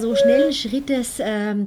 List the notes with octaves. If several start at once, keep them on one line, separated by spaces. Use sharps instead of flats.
C#5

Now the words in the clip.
so schnellen Schrittes ähm,